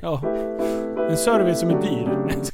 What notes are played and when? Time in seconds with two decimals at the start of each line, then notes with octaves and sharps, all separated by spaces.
0.22 A3 E4 G4 B4 E5
0.59 A3 E4 G4 B4 E5
0.96 A3 E4 G4 B4 E5
1.32 A3 E4 G4 B4 E5
1.69 C#3 F#3 A3 D4 G4
2.06 C#3 F#3 A3 D4 G4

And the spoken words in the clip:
Ja. En service som är dyr. Nej,